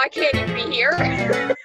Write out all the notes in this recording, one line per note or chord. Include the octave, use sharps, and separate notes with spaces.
A4 D#5 G6
F2 A#2 A3 A4 E5 C#6
F3 G#4
C#2 A2 E3 C4
B2 G3 A#3
C#4 A4 B4 F#5